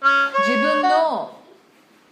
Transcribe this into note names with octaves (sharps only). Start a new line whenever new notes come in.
C#4
C#5
F#4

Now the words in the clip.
自分の